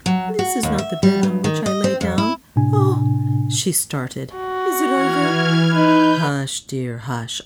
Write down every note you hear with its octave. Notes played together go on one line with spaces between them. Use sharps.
F#3
F#4
D#2
E5
G3
G2
D#3
D#5
C4
F2
E4
A2 C3 D4 G#5
F#4
E3 F6 G#6
D#4 B4 G6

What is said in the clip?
This is not the bed on which I lay down. Oh! She started. Is it over? Hush, dear, hush.